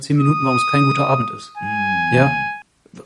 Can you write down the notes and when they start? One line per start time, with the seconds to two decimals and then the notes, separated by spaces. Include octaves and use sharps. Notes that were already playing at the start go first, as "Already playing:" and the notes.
0.18 D#6
1.57 G#5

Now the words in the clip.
zehn Minuten, warum es kein guter Abend ist. Ja,